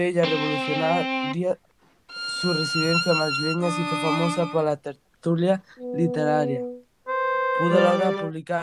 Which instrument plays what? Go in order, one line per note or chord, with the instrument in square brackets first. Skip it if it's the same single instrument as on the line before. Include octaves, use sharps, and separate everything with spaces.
[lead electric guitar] C4
[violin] F6
D4 D#6
[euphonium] B3
[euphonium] B4 [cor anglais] C5
[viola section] G3 D5